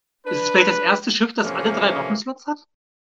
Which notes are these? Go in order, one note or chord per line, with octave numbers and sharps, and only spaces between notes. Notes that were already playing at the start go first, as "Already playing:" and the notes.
D4 B4
A2 C3 E3 F3 A#3 C#4